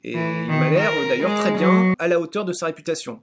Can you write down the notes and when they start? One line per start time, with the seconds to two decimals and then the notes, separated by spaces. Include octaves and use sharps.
0.15 E3
0.49 D#3
0.79 A#4
1.24 G#3
1.59 F#3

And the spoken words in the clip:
Et il m'a l'air euh, d'ailleurs très bien, à la hauteur de sa réputation.